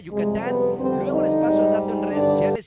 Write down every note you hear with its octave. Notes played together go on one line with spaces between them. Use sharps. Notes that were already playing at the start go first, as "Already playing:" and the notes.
F2 C3 G3 G#3 G#4
B3 B4
F2 D3 G3 C4 C5
D#4 D#5
G#2 G3
G2 D3 G3 D4 D5